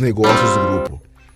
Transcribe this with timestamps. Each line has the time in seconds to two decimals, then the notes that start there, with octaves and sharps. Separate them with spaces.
0.24 G3
0.26 F4
0.29 C4